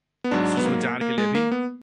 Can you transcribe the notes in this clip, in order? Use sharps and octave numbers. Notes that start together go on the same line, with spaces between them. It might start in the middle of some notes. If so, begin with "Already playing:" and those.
B3
G#2 F#3 D4
B3
A#3
A#3
G#3
A#3
B3